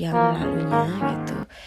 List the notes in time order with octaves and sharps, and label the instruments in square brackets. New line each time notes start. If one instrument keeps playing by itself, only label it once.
[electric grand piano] F3 [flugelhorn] A#3
[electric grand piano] C#4 G#4 C#5
[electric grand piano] G#2 [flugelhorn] A#3
[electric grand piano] D#3 A#3 [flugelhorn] C#4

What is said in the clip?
yang lalunya gitu